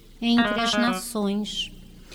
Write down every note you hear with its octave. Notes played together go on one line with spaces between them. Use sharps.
A#3
G#3
A#3
G#3
F#3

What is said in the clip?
entre as nações